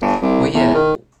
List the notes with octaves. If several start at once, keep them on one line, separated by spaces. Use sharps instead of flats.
G1
C2
E2
D#3